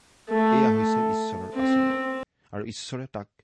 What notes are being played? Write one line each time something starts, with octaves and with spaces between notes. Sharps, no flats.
A3
C4